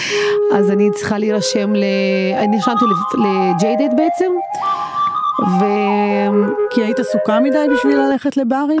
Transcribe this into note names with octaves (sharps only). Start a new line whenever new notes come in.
G#4
B4
C5
C5
G5
G#5
D#6
D6
C6
G#5
G#5
G5
D#5
F5
G5
G#5
D6
C6
D6
D#6
D6
C6
G#5
G5
B5
G#5
C5
G#4
B4
G#4
B4
C5
D#5
D#5
C5
B4
G#4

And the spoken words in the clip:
אז אני צריכה להירשם, ל... אני נרשמתי ל JDate בעצם. ו... כי היית עסוקה מדי בשביל ללכת לברים?